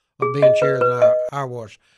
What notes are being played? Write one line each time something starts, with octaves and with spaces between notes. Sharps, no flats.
G#4
D#5
B4
B4
D#5